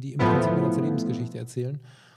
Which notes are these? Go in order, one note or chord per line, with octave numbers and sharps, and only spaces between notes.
A2 F3 B3 E4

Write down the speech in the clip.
die im Prinzip eine ganze Lebensgeschichte erzählen.